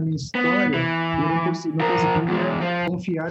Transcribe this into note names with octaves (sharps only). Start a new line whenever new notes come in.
B3
E3
F3 A#4
E2 G#3
F3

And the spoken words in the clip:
minha história, eu não, não conseguia confiar